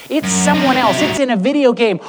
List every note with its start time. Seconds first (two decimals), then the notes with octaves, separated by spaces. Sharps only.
0.23 F#2
0.54 C4 D#4
0.84 G4 E5
0.98 G#2 F#3